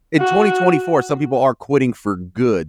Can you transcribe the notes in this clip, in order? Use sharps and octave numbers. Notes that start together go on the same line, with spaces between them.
F#4